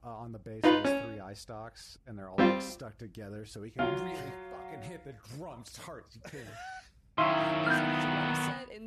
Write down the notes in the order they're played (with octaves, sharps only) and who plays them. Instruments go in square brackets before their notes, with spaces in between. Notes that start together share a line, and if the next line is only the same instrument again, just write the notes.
[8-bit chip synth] D#4 F4 B4
C#4
G3 C4 F4
[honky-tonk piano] F#3 [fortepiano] F4 [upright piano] F5
[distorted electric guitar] D#3 F#3 [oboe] C#4 [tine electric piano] E4 E5 F5 [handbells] C6
[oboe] B3 [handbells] F6 G6